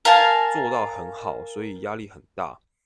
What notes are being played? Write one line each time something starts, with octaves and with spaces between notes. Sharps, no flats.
A#4 F5 G#5 A5